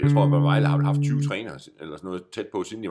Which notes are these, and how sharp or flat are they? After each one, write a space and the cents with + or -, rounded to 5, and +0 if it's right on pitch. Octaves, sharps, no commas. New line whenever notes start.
D3 -40